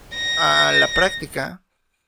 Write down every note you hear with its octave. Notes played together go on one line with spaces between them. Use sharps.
A#6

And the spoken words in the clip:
a la práctica,